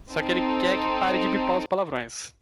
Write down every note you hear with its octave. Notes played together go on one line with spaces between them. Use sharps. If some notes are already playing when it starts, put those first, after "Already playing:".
C4 D#4 A4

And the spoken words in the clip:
Só que ele quer que pare de bipar os palavrões.